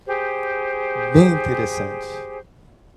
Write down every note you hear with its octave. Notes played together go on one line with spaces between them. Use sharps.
G4 G#4 C5